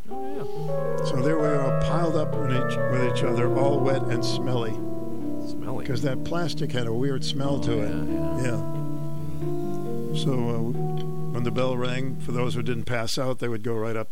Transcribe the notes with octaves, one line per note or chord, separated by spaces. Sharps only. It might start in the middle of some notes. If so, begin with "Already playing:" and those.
A#3 G4
F#3 G#4
D#3 A4
C#5
A#3 C5
A#4
B4
D#3 C5
D#3 C#5
E5
D#3 D#5
D#3 C#5
F#3 C5
B2
B2 A4
A#3 D5
B2 C#5
B2 B4
A#3 F4
B2 F4
E4
F4
G3
F#4
B2
B2 E4
G3
B2
D#4
A#3 E4
A#3
D#4
A#3 D4
A#3
A#3
D#3
D#4
A#3 D4
A#3
D#3
F#3
D#3
A#3
A#3 D4
D3 D4
A#3 D#4
D3 E4
D3
D3
D3
D3
D3
D3 F4
G3
A#3
D#3
A#3
D#3
D#3 F#4
D#3
D#3
G3
A#3
D#3
G3
D#3
A#3